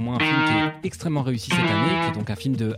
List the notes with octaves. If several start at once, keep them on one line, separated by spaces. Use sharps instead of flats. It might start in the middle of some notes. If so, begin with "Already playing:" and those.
D#3
F3
E3